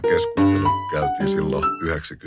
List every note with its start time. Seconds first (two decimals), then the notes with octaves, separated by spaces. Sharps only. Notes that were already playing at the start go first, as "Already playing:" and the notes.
0.04 A#4
0.37 G2
0.65 B5
1.02 F#5
1.20 G3
1.63 E6